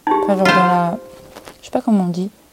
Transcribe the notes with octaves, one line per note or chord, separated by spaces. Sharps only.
D#4 G4
F4 C5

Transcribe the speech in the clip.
Pas genre dans la. Je sais pas comment on dit.